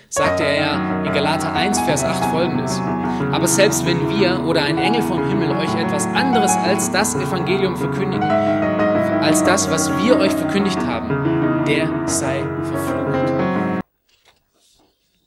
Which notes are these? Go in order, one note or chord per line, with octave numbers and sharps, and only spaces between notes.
C#5
F#2 D#5
F#2
D#3
F#3
F#2
F#2
D#3
F#3
E2 F#5
E2
G#5
C3
E5
F#3
E2 G#5
E2
C3
F#3
E2
E2
C#3
E3
E2
E2
C#3
E3
E2
E2
C#3
E3
F#5
E2 G#5
E2
C#3
E3
F#3
A2
F#3
A2
F#3 G#5
A2 F#5
F#3 G#5
A2
E2
E2
C#3
F#3
E2
E2
C#3
F#3
G#2
F#5
G#2 E5
D#3 E5
F#3 D#5
G#2 D#5
G#2 E4
D#3 E4
F#3 D#4
F#2 C#4
F#2
C#4
D#3
F#3 C#4
F#2 D#4
F#2
D#3
F#3
E2
E2
C#3
E3
E2 D#4
E2
C#3
E3
F#2
F#2
C#3
E3
F#2 C#4
F#2 C4
C#3
C4
E3
F#3
G#2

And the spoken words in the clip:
sagte er ja in Galater 1, Vers 8 folgendes. Aber selbst wenn wir oder ein Engel vom Himmel euch etwas anderes als das Evangelium verkündigen, als das, was wir euch verkündigt haben, der sei verflucht.